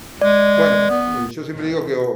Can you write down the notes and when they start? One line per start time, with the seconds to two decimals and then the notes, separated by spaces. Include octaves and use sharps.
0.21 G#3 D5
0.90 B3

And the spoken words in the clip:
Bueno, eh, yo siempre digo que